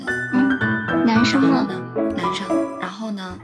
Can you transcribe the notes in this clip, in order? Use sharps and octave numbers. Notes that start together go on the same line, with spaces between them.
B2 F#6 A6
G3 D4 F#6
G6
A2 F#6 A6
E3 B3 E4 E6 G6
A2 D6 F#6
E3 A3
B2
A3 C#4 E4
F#3 B5 D6
C#4 E4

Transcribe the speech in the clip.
嗯，男生吗？呢，男生。然后呢？